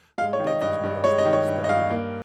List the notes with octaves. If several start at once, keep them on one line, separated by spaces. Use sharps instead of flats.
G#3 F5
C#5
D#3
D#5
G2 D#5
G2
G#3 C#5
D#5
D#3
C#5
G2
D#5
G2 F5
A#3